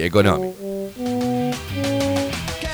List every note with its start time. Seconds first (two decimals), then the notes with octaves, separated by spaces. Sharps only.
0.20 F#3
0.58 G3
0.98 B3
1.75 C#4